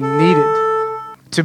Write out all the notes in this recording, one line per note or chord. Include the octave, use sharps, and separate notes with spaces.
A4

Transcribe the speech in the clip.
needed to